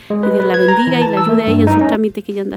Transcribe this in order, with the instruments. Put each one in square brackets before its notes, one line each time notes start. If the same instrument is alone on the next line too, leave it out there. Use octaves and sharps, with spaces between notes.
[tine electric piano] G#3
B4
B4
G#6
A#5
E3
A5
E6
A3
G2
D#4
C#4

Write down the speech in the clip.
Que Dios la bendiga y la ayude a ella en sus trámites que ella anda